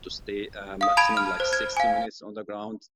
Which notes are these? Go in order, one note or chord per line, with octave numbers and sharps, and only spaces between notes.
F5 D#6
A5 B5 G#6 D7
F6
C5
G#6
F5 G#5